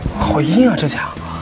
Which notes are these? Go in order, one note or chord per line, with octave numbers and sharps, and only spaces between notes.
G#3
D#4
C#4
A3
A#3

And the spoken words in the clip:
好硬啊！这家。